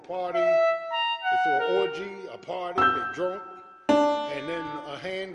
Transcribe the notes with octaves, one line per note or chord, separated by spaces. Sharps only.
E5
A#5
F#5
A#4
E6 G6
D4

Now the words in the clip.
party, they throw an orgy, a party, they drunk, and then a hand